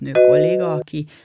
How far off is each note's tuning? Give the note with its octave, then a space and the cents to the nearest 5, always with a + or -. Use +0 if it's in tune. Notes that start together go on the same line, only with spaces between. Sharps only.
F#4 +0 B4 +35 D#5 -5